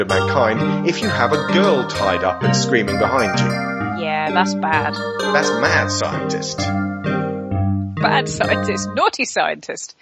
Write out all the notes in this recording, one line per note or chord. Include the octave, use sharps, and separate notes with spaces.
G2 G4 A#4
D#3 G3 D4
G2 C5 D#5
A#4 D5
D#3 G3 D4
A#4 D5
F2 C5 D#5
C3 G3 A#3
F2 D5 F5
D#5 G5
C3 G3 A#3
D5 F5
G#2
G3 D4
G#2 A#4 D5
A#4 D5
G3 D4 G#4 C5
A#4 D5
G2 C5 D#5
D#3 G3 C4
G2 D5 F5
D#3 G3 C4
G2
D#3 G#3
G2 C5 D#5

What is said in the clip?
of mankind, if you have a girl tied up and screaming behind you. Yeah, that's bad. That's mad scientist. Bad scientist. Naughty scientist.